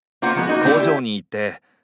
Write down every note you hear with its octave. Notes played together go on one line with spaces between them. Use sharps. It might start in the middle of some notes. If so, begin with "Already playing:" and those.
A#3 B3 F4 C5 F#5
F3 F#3 G#3 B3 A#4
A#3 D#4 F#4
D3 D#3 A3 B3 D4
E4 G4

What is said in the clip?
工場に行って、